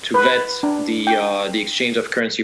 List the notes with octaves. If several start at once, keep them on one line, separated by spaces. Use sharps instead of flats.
B4
D4
G5